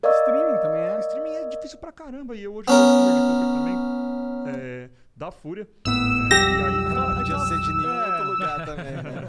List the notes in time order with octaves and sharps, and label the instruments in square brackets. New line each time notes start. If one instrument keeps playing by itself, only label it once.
[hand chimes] A#4 D5 D#5 F5 C#6 E6
[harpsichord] B3 C#4 A#4
[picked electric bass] G#1 A2 B3 [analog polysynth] E6
[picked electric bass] B1 F2 G3 [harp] G4 [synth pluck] A#6